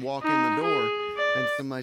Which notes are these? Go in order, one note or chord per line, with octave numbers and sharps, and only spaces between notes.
D#4
G#4
D5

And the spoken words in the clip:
walk in the door and somebody